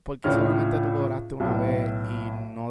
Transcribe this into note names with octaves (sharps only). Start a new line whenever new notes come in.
C#2 A2 C#4 D4 F6
B1 A2